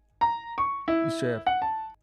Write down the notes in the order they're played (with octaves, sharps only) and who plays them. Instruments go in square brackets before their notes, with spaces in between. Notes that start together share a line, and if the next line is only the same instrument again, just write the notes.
[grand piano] A#5
C#6
E4
F#5
A5